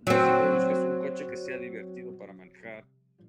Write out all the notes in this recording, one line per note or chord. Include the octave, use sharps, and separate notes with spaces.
F#3 C4